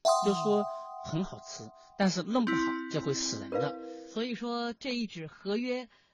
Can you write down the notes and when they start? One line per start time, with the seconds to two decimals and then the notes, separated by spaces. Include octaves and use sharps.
0.05 E5 F#5 G5 C6 D#6
2.47 C4 E4
3.52 A#4 B4 F5